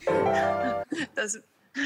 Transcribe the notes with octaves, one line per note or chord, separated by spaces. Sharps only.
G2 E3 G3 A4 C5
E5 G5
D5 F5
D5 F5